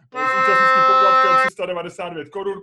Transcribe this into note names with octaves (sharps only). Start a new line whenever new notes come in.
C4